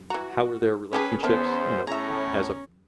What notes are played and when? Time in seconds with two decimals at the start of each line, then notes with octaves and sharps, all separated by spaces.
0.10 E3 F#4 A#5
0.93 D#3 C#4 G4 G#4 B4 A5
1.23 E2 B3 A#4 C5 E5 A5
1.87 A2 C#4 G#4 E5 A#5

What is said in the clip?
how were their relationships? You know, as a